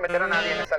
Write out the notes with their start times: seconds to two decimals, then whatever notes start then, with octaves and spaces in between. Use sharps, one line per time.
0.09 F3
0.21 G3
0.34 F3 G#3